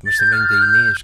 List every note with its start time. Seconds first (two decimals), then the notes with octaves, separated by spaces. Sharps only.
0.06 A6
0.19 G6
0.33 F6
0.48 F6
0.62 G6